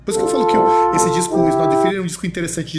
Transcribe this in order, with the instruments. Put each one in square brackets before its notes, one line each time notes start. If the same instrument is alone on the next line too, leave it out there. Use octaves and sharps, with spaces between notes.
[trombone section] D2 C3 G3 F4 A4
C2 B2 G3
C2 B2 G3
C2 C3 F3 E4 G4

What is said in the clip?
Por isso que eu falo que esse disco Snot Feeling é um disco interessante de